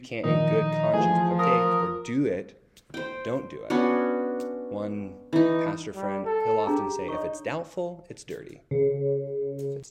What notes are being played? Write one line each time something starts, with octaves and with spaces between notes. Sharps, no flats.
A#2 D#3 F3 D#4
E3 F3 A3 G#4
A#4 D#6
C5 G5
B3 C#4 D4 F#4
E3 D#4
G3
A4
D4 G4 G#4 A#5
D#4 C#5 C#6
C#3